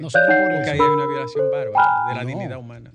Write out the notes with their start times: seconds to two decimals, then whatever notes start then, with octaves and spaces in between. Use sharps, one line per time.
0.14 C#5 D5 F5 F#6 G6
0.28 D#4 C#5 F#5 G6 C7
0.79 D4 A#4 B5 E6
1.35 A4 C5
1.75 G5 G#5 A#5 B5 F6 F#6